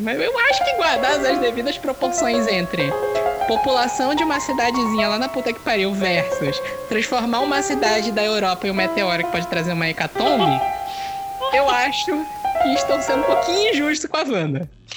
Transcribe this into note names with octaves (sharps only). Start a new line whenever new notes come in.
G5
F5
E5
C#5
G4
G4
F4
F4
E5
C#5
C5
G#4
C5
E5
F5
G5
G#5
A#5
C6
A#5
A#5
C#6
C#6
E5
C#5
C#5
C5
C5
G4
G4
G#4
F4
E4
F4
G4
E5
F5
G#5
G5
G5
G#5
G5
E5
F5
C#5
E5
A#4
C5
C#5
E5
F5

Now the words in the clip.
Mas eu acho que guardadas as devidas proporções entre população de uma cidadezinha lá na puta que pariu versus transformar uma cidade da Europa em um meteoro que pode trazer uma hecatombe, eu acho que estão sendo um pouquinho injustos com a Wanda.